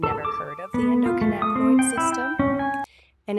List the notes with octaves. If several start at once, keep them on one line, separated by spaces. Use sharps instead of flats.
A4
D6
B3
F4
A3
D#6
C4
G5
E4
G5
C#4
G#5